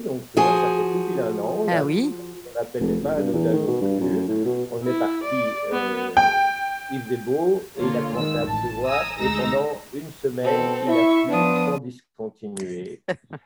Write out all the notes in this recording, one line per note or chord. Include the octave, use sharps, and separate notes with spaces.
F3 F#4 G#4
F1
F#1
G2
E2
D#3
B2
G2
F#2
A2
B2
E4
D5
B3
G5
D3 A#3 F4 C#5
D#3 G#3 E6
A1 A5
G#5 A#5 D#6 E6
D2 G#3 D#4 A#5 E6 A#6
B2 C4 A4
E4 E5 C#6
F3 B3 D4 D#6